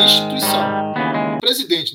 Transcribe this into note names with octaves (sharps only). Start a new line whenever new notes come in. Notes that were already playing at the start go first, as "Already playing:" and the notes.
Already playing: G#2 D#3 G#3
G#2 D#3 G3
G3
D#2 C#3 E3 B3
G#3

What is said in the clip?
instituição. O presidente